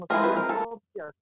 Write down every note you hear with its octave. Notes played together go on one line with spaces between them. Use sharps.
F3 G#3 C4 E4 A#4
B4
A#4
A4